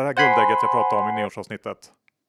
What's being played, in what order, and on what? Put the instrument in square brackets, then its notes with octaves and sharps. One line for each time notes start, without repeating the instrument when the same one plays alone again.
[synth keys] C5 F#5 G#5 B5 C6